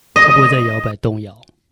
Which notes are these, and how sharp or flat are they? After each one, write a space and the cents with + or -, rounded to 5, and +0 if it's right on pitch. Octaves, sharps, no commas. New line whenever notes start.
D#5 +5